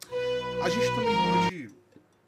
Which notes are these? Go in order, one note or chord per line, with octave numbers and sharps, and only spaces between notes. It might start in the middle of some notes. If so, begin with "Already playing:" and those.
B1 B2 B4
B4
G#1 G#2 F3 A#4